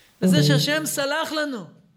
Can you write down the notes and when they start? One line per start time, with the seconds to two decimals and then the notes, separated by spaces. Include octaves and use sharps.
0.23 F#3
0.30 F3
0.37 D3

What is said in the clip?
לזה שהשם סלח לנו